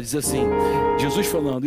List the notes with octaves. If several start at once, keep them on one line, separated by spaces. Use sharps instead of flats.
D#2 D3 G3 C4
G#4
A#4
A#4
A#4
G#4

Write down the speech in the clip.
diz assim: Jesus falando,